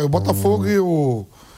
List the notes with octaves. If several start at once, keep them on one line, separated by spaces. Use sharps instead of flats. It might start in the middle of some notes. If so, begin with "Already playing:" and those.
G2